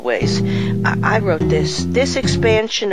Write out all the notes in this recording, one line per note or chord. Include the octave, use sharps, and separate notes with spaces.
A1 A#2 E3 G3
D2 D#3 F#3
F2
G1 F#2 C#3 F3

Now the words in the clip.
ways. I, I wrote this. This expansion